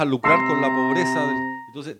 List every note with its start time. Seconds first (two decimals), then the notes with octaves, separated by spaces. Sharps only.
0.24 C3 A#5 C6 E6 C7